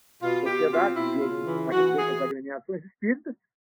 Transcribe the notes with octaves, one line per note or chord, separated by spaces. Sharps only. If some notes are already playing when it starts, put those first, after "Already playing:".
B2 F4
B2 G4
C4 F4
B2 E4
C#3 F4
E3
E3 F#4
E3 G#4